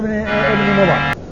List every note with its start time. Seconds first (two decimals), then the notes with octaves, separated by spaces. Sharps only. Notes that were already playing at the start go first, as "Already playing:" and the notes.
0.25 D3 G3 A#3 C#4 B4
0.56 C5